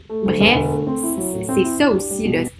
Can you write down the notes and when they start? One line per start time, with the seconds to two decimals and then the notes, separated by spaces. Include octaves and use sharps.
0.10 A3
0.26 D2
0.41 E1
0.56 D3
0.72 A3
0.87 C4
1.03 E4
1.18 F#3
1.33 A2
1.49 C4
1.64 E4
1.80 D4
1.96 G4
2.11 G3
2.25 B2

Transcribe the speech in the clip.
bref, c'est ça aussi, là.